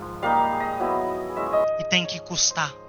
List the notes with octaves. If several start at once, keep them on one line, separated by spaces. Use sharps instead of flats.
G3 A#3 D#4 F5
D#5
F#3 B3 E4
G#3 C#4 E4 E5